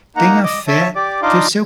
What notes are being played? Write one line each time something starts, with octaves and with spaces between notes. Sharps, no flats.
A#3 D#4 F#5 A#5
D#5 D6
C#5 E5 A5
G4 D5 D6
D4 D#4 F4 D#5 F5 D6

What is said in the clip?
tenha fé que o seu